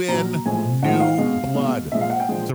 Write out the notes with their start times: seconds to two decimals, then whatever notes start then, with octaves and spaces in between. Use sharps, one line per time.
0.08 A#2 F#3 A#5
0.45 A2 F3 G#3 G#5
0.83 A2 F3 G#3 F#5
1.00 F5
1.18 B2 G#3
1.55 B2 G#3
1.92 A#2 F3 G#3 E5
2.01 F5
2.10 F#5
2.20 G5
2.29 A#2 F3 G#3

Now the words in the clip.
in new blood. So